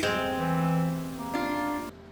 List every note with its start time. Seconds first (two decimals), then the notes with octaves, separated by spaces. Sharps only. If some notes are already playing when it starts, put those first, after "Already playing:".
0.03 G#3 C4
0.39 E3
1.18 A#3
1.34 D4 F4